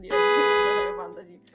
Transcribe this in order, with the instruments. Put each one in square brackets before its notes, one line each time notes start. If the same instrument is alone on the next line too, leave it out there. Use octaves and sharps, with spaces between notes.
[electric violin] G#4 B4